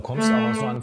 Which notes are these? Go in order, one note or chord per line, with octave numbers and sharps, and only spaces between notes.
A3